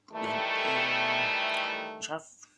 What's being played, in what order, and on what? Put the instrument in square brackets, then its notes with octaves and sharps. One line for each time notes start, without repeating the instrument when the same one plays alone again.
[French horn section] D#3 E3 G3 A3